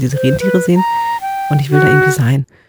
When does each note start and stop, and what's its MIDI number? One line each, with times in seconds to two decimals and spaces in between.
0.14 0.40 72
0.40 0.66 71
0.75 1.17 82
1.21 1.57 79
1.70 2.10 66